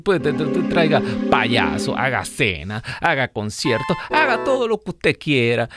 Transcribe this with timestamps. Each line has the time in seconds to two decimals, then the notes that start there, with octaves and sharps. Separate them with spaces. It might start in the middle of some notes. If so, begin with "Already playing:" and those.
0.14 G#3 B3 C#4 G4 C5 C#5
3.65 A5 C6
4.11 B2 A3 E4 A5